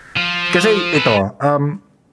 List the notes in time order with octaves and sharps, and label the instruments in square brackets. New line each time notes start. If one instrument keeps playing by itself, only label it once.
[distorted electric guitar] F3
A4 B4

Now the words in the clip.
kasi ito, um,